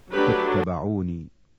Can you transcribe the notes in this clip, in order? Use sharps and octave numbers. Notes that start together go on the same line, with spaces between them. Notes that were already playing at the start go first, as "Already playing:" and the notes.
F#3 A3 D4 G4 B4